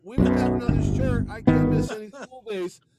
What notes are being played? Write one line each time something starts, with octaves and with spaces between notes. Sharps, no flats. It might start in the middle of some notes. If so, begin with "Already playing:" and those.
B1 F#2 B2
D1 G1
G1 D#3 B3